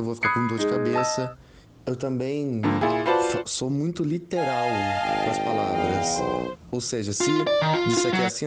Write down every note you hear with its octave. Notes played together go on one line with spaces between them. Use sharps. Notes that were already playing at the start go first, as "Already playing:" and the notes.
B5 D#6 F#6 G#6 C7 C#7
G#3 D#4
D#5 A5 E6
F2 D3 A#3
A#2 E4 G#4
F4 F#4 B4 C5 D5 A5
D#5 F5 G#5 A5
G#1 G5
E2 D#5 F5
B1 C5
F4
D5
D#3
F4
F4
F#3